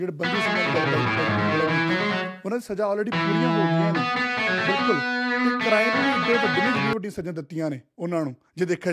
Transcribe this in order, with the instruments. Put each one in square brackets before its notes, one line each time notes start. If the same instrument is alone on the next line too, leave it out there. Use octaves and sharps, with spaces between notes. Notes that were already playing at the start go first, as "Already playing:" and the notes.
[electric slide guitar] B3
A3
G#3
A3
C#3
D#3
C#3
B2
A2
A2
G#2
G#2
D#3
E3
F#3
G#3
F#3
E3
B3
B3
A3
F#3
A3
C#4
B3
A3
B3
C#4
B3
A3
C#4
B3
C#4
B3
C#3